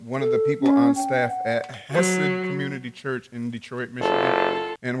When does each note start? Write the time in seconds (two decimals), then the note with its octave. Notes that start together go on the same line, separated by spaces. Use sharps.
0.20 A4
0.60 C#4
0.96 G5
1.29 F#5
1.91 F#3 F#4
4.00 F#1 F4 A4